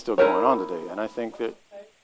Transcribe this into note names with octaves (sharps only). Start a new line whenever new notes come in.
D#4 E4 A#4 C#5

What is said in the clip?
still going on today. And I think that